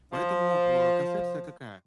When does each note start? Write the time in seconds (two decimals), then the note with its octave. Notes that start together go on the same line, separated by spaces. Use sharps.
0.13 F3